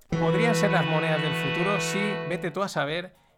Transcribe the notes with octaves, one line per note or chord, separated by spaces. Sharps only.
E3 A3 F#4 B4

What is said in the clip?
Podrían ser las monedas del futuro, sí, vete tú a saber